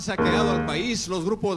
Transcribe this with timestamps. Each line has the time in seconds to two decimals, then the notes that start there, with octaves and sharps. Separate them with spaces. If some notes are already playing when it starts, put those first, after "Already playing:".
0.18 D#2 D#3 G#3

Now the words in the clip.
saqueado al país, los grupos